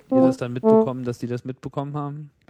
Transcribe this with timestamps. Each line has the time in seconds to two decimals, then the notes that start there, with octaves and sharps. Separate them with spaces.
0.12 C4
0.64 A3